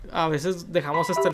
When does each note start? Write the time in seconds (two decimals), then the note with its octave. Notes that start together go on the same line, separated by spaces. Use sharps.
0.94 B5
1.16 G4 E5